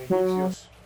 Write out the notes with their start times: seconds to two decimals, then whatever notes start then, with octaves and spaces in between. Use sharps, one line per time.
0.10 F#3